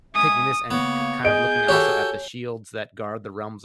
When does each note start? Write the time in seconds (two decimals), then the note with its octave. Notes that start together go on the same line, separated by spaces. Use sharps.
0.15 G#3 E5 G#5 D#6
0.71 C#3 A#3 B3 C#5
1.24 G#4 D#5 G#5 G6 D7
1.69 F#4 G4 A4 C#5